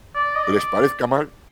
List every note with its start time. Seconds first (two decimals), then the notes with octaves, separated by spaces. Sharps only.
0.15 D5
0.36 D#5
0.43 D5